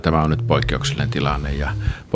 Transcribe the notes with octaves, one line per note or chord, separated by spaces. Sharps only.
D#3
A#2
G1
C#3
A#2
C3
A#1
C2
C#2
G#2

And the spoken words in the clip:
tämä on nyt poikkeuksellinen tilanne ja